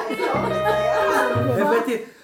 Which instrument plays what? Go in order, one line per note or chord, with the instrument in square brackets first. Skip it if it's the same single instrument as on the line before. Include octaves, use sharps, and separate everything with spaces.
[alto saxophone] A4
[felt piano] C2 C7
[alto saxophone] D#5
[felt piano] G4 D#6 G6
B2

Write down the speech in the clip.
איזה אומץ היה. הבאתי,